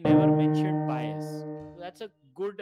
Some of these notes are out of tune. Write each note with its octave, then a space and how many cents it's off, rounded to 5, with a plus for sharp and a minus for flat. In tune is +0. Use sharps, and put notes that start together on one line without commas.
D#3 -30 D4 +35